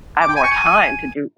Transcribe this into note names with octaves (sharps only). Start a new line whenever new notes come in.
D6
G5
G#5
C#6
G#5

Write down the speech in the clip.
I have more time to do